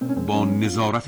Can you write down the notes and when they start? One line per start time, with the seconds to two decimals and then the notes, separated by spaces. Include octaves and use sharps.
0.01 B2 C4
0.09 C#4
0.16 G#3 C4
0.33 F#3 C#4
0.49 B3
0.65 F4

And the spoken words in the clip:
با نظارت